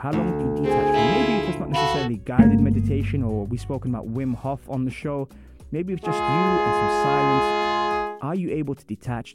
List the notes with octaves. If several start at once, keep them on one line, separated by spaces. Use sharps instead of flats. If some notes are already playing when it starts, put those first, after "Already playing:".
D2
C4 G#4 G#5
E4 F4
F#4 A4 F5 B5
G1 A3 A#3
G#3 F4 G#4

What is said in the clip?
How long do you detach for? Maybe if it's not necessarily guided meditation or we've spoken about Wim Hof on the show, maybe it's just you and some silence. Are you able to detach?